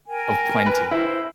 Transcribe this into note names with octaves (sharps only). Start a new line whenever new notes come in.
A#4 G5 G#5
B4
E4 C5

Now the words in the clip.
of plenty.